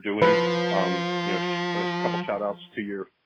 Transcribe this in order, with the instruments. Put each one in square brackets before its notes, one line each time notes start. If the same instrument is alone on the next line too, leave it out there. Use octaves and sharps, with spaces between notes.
[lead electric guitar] F3 [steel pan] B4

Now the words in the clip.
doing. Um, you know, sh- a couple shout outs to your